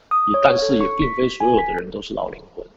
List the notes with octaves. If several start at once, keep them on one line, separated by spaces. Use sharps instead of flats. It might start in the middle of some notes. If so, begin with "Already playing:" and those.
D#6
C#5
C#5
A4
C#6
B6
G#5
B6